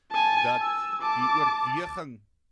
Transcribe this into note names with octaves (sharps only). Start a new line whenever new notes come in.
G#5 A5
E6
A5 D6